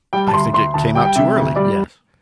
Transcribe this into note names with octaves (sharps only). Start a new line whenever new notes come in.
G3 G5
A5
D2 C6
D2 C6
D2 A5
G3 G5
G5
C3 E5
D2
G3 D5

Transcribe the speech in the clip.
I think it came out too early. Yes,